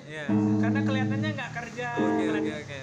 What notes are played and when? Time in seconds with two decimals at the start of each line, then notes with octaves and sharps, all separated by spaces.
0.28 A2 G#3 A3 D#4 E5
1.97 A3 D#4 E4 G4 A4